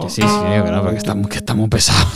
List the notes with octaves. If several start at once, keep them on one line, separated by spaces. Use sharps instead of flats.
G#3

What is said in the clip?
Que sí, sí, yo digo que no, porque están, que están muy pesados.